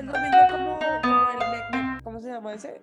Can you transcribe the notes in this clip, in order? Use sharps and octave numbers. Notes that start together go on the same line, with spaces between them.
G5
F#4
F#4
D#4
B3
F5
C4